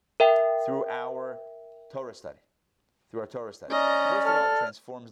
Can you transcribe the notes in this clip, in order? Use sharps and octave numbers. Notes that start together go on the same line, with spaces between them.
A#4 E5 G5
C#4 D5 D#5 A#5
A4 F6